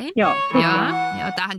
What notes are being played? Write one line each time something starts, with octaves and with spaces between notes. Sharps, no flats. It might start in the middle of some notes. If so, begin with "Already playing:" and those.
C#5
E3
F#5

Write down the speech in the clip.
Okay. Joo, joo, joo, tämähän